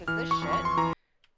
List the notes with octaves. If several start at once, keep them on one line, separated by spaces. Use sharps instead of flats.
E3 F6
C#6
F2
C#6
C6
E3 A#5